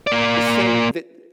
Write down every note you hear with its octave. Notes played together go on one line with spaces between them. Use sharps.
A#3 D5